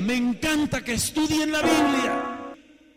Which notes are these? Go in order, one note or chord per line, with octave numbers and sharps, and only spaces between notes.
B3 C#4 E4 F4